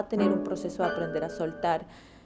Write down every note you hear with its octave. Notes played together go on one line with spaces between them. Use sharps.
F#3 G#3 A3 B3 D4 C#5
A3 B3 G#4 D5 F#6 G6